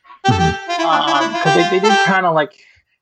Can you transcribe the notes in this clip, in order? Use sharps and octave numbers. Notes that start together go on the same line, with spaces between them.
G4
A4
G4
F4
E4
D4
E4
D4
E4
F4
G4
F4
A4
G4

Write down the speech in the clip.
Mhm. Um, because they, they did kind of like